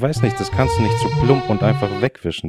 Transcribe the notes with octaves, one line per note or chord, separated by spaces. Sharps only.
A#2 G4
F#2 A#4
E2
G2
A#2
B2
D3
F#4
C#3 F#4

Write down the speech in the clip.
weiß nicht, das kannst du nicht so plump und einfach wegwischen.